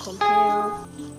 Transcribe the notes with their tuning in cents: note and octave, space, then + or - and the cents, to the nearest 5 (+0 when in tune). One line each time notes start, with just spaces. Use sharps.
G#4 -15